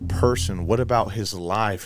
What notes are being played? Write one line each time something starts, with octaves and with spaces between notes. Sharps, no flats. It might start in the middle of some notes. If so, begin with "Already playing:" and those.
E1 F2 C4